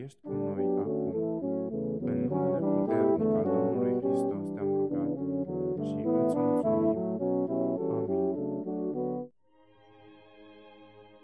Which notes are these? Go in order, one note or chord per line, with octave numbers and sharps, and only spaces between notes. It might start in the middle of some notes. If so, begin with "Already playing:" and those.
D3 G3 D4
F#3 B3 D4 G4
D3 A3 C#4 F#4
E3 A3 E4 A4
A2 F#3 C#4
E2 C#3 E3 A3
E2 C#3 F#3 B3
G2 F#3 C#4
E3 G3 D4
B2 A3 E4 G4
E2 D3 A3
G2 F#3 C#4 F#4 A4
B2 G3 B3 F#4
B2 G3 C#4 G4
E3 G3 D4
D3 G3 D4 G4
C#3 E3 B3 D4
F#2 D3 F#3 C#4
E2 D3 F#3
G2 D3 A3
A2 E3 B3 E4
E3 B3 D4
E2 D3 A3 E4
A2 F#3 A3
B2 F#3 C#4
B2 F#3 C#4 E4 G4
E3 G3 C#4 F#4 A4
F#3 C#4 E4 G4
C#3 F#3 A3 D4 A4
F#3 A3 D4 F#4
D3 F#3 B3 F#4